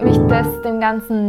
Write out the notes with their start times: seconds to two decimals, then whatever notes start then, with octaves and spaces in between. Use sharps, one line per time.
0.02 E1 A2 D3 A4
0.30 D2 D4 F6
0.45 A#4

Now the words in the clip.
mich das dem Ganzen